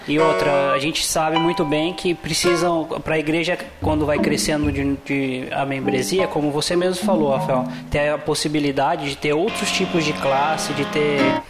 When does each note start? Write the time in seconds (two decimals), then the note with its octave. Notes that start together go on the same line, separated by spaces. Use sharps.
0.18 F#3 A#4 C#5 E5 C#6
0.52 D6
1.36 G5 B5
2.44 F4 C#5
3.82 C2 F#2
4.15 G3 A3 D#4 E4 F#4
4.63 C#2 F#2 D#7
5.82 G3 D4 G#4 G5
6.19 C#5 D5 E5 G#5 C6
6.71 F4 F#4 C6
7.02 G#3 A3
7.34 D#3 F#5 A#5
7.54 B3
9.49 F#2 F4
10.25 F3 G#3
11.18 A#2 C#4 D#4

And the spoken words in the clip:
E outra, a gente sabe muito bem que precisam, para a igreja, quando vai crescendo de, de, a membresia, como você mesmo falou, Rafael, ter a possibilidade de ter outros tipos de classe, de ter